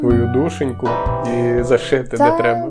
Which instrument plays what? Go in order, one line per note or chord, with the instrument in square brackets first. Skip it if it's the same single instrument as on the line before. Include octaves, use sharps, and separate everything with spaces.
[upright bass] F#2 [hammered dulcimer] D5 F#5
[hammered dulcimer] E3 C4 G4 [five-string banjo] G3 D#4 B4
[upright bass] B2
C3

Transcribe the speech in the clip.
твою душеньку і зашити та, де треба.